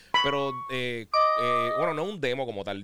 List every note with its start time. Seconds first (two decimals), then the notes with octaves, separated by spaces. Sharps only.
0.14 B5 C#6
1.14 D#5 D6 D#6